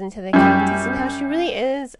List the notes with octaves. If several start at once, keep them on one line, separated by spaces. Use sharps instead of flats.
F#2 G3